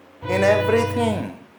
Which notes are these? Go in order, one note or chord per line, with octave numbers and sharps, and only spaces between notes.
G2 B2 D#4 B4